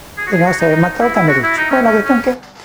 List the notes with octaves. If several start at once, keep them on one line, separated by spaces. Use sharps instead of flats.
G#4
F#4
G#4
F#4
D#4
E4
E4
F#4
E4
D#4
C#4
C#4
C#4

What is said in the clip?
y no se había matado Camerucci. Bueno, la cuestión que